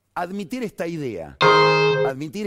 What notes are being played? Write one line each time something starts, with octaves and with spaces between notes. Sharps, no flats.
D#3 G#4 C5